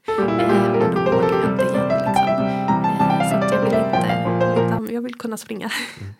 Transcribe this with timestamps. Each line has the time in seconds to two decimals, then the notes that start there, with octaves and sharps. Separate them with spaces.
0.08 A4
0.18 A#2 G3 G4
0.28 E4
0.39 F4
0.49 A#2 G3 G4
0.74 A#4
0.80 F3 A4
0.84 C3
0.96 G4
1.06 C5
1.12 C3 F3 A#4
1.23 A4
1.32 G4
1.43 C3 G3 A4
1.59 C5
1.74 C3 G3 D5
1.90 E5
2.05 C3 G3 A5
2.16 G5
2.27 E5
2.37 C3 G3
2.68 C3 E3 G3 A#5
2.84 A5
2.99 C3 E3 G3 A5
3.10 G5
3.20 F5
3.31 C3 E5
3.34 G3
3.42 D5
3.52 C5
3.62 C3 A#4
3.65 G3
3.73 E5
3.93 F3 G5
3.97 A#2
4.09 F5
4.25 A#2 F3
4.41 C5
4.56 A#2 F3 A#4